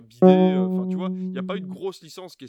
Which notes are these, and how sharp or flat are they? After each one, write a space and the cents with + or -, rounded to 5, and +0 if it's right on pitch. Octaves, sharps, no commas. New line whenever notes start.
F#3 +0